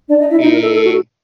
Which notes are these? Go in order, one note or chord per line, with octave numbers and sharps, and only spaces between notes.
D4 D5
D#4 D#5
E4 E5
D#4 D#5
A#4
A4
A4
F#4